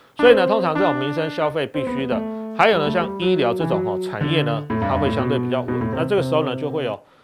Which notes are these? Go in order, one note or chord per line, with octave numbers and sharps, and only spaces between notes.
D4
C4
D4
C4
B3
B3
A3
G3
A3
G3
F#3
E3
F#3
D3
A2
G2
G2
A2
B2
B2
A2
C3
C3